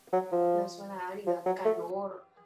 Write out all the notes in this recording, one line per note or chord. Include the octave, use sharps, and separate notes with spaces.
F#3
F3
F3
F#3
A3